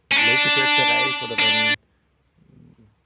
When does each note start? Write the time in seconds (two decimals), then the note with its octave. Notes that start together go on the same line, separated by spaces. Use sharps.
0.12 C#4
0.16 D4
1.39 D4